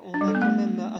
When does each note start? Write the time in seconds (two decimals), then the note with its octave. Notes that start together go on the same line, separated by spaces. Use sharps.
0.14 D4
0.21 G3
0.28 A4
0.35 B3
0.42 A3